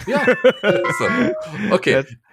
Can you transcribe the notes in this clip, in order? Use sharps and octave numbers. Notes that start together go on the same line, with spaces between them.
A6 E7
F#7
F4 C5 C#5 F#6 D7 F7
B5 C6 E6 F6 B6 C7
E5 C#6 F6 G#6 B6
D#5